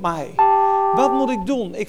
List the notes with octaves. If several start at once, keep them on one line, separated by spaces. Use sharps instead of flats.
G4 A5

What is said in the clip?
mij. Wat moet ik doen? Ik